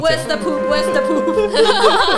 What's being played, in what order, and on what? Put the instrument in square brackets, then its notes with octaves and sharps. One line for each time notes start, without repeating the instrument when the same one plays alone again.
[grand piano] C4
A#3
G#3
[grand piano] G3 [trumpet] C5
[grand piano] G#3
G#3
G#3